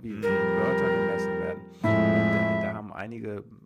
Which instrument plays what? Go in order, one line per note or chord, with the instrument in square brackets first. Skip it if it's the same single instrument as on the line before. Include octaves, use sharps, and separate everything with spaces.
[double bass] F2 G3 [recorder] A#4
[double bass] F2 G#3 [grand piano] A2 [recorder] E5